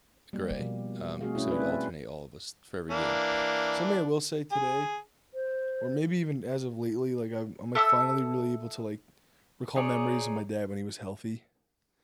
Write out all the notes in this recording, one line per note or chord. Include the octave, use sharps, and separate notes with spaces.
G3 A#3 G4
B2 F3
A3 C4 F#4 G#4 F5
C#4 E4
C4 C#4 B4 D5 E5
E3 A#3 D4
G#4
C5
A4 E5 D#6 E6
D#4 G#4 C#5 D5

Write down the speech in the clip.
Gray. Um, so he'd alternate all of us for every game. Something I will say today, or maybe even as of lately, like I'm, I'm like finally really able to like recall memories of my dad when he was healthy.